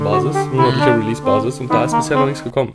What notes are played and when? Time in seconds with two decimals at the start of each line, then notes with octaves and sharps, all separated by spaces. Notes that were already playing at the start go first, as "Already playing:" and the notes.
Already playing: D3
0.12 F#4
0.34 G4
0.58 E4
0.80 D4
1.25 C4
1.70 D#3 B3
1.92 A#3
2.15 C4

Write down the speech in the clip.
Basis, monatlicher Mhm. Release-Basis. Und da ist bisher noch nichts gekommen.